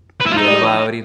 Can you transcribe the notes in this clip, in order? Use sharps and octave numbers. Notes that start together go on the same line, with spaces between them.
B4
E4
F4
D#4